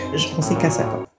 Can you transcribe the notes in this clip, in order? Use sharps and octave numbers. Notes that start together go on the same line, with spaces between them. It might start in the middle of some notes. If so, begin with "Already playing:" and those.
Already playing: F#2 C4 D#4 A4 C5
A2 C#4 F#4 A#4 C#5
A#2
A#2
A2